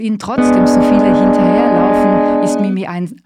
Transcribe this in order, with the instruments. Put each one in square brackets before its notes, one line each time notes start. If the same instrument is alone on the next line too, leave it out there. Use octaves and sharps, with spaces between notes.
[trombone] G#3 [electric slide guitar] B3 [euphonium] D4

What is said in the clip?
ihnen trotzdem so viele hinterherlaufen, ist Mimi ein